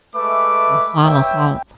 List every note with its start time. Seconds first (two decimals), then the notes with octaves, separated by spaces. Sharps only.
0.15 G#3 A3 B4 E5 D6
1.04 B4 C#5 E5 G5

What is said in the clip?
我花了花了